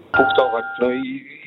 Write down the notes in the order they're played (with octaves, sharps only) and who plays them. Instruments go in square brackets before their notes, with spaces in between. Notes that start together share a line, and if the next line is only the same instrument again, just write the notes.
[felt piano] G5 F6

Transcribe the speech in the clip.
punktować. No i,